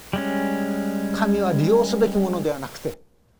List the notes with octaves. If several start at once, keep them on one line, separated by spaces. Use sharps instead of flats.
G3 G#3 C#4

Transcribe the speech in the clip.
神は利用すべきものではなくて